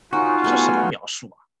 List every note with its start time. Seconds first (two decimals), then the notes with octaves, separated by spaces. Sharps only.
0.13 C#4 D#4 F4 F#4 A#4
0.44 G3 A3 B3 G#4 C#5 G#5